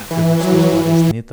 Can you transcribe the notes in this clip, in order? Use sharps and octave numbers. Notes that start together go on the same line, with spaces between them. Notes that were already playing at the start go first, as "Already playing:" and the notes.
E3
F#3
E3